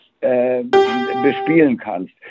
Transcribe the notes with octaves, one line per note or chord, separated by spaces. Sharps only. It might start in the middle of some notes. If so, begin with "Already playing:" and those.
G4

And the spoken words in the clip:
äh, bespielen kannst.